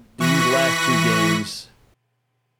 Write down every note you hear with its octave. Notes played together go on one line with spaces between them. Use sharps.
E3 C#6 F#6 A#6 B6 D#7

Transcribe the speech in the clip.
these last two games